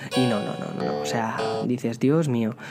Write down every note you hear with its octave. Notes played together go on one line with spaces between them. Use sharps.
B4 C#5 F#5 G5
D2
A2 C#3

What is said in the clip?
Y no, no, no, no, no. O sea, dices, Dios mío.